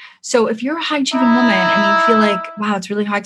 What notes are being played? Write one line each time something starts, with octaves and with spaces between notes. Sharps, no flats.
D#4 E4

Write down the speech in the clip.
So if you're a high achieving woman and you feel like, wow, it's really hard